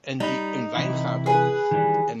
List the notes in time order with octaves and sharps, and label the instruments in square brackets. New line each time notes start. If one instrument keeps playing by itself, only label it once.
[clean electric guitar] G3 B5 [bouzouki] D#4
[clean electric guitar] C3 E3 E4
[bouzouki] G#4 B4
[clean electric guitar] D#3 E3 G3